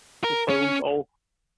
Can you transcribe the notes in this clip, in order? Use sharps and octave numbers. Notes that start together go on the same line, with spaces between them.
A#4
C#4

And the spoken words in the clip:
es bei uns auch